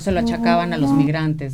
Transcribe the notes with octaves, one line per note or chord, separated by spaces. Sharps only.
A#3
A#3
C#4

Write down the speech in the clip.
se lo achacaban a los migrantes.